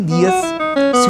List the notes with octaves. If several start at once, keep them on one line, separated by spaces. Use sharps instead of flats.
B3
F#4
E4
D#4
C#4
B3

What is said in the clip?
dias se